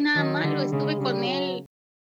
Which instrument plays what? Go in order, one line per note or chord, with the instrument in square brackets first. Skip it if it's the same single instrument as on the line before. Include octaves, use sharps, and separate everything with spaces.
[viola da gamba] D#3 [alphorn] F#3
[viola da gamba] D3 [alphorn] G3
[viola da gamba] C#3 [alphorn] G#3
[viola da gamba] C#3 [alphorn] G3
[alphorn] F#3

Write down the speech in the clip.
nada malo, estuve con él,